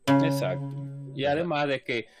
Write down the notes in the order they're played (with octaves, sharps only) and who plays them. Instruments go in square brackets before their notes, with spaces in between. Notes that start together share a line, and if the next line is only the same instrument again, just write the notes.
[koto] C#3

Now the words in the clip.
Exacto. Y además de que